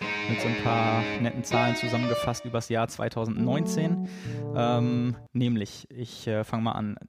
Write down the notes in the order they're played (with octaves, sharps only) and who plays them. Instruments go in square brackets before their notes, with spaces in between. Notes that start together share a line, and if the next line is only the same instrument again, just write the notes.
[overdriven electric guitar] G#3 D#4
[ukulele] A#4 C#5 F5
C#4 C#5 G#5
[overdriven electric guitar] D#4 [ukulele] F#4 E5
[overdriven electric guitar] D5
[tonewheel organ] F#3 [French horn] A3
[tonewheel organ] A#2 [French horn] D3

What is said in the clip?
mit so ein paar netten Zahlen zusammengefasst übers Jahr 2019. Ähm, nämlich, ich äh, fange mal an.